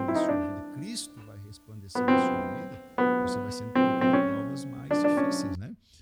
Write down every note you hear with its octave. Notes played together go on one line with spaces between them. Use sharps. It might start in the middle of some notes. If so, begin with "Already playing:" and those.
Already playing: C4
E4
D#4
D4
B3
C4
B3
C4
C4
C#4
D4
D4
C#4